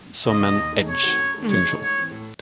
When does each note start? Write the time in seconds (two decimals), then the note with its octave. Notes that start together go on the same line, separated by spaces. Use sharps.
0.25 C#2 D#5
0.41 C3 F#3
0.56 D#2
0.72 D#3 A3 D#4 G#4
0.87 C3 C#5
1.03 D#3 A3 C4 F#4
1.18 F#2
1.34 D#3 A3
1.49 C#3 C#5
1.65 E3 A3 D#4 G#4
1.80 G#2 C#5
1.96 E3 C4
2.11 A2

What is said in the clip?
som en edge-funksjon.